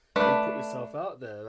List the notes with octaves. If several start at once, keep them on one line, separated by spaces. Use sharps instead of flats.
A3 D4 B4